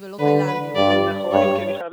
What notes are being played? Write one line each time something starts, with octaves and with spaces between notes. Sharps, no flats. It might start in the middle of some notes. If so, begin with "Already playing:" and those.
D3 B4
B4
G2 D5
G2 C#5